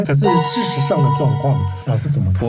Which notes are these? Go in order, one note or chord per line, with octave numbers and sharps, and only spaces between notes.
A#4 F#5 A#5 B5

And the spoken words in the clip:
可是事实上的状况，老师怎么看？